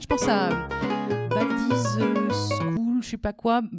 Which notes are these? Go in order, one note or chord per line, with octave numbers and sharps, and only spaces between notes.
B4
C#3 G#3 B3
C#2 A#4
A#4
C#3 G#3 B3
G#4
A#2 G#4
B4
A#3 C#4
A#4
A#2 B4
C#5
A#3 C#4 B4
C#5
G#2 B4
C#5
E3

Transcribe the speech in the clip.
Je pense à Baldi's euh, School, je sais pas quoi.